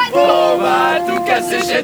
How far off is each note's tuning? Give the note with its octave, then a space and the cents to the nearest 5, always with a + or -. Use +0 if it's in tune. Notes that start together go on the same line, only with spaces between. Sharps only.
F4 +0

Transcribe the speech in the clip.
on va tout casser chez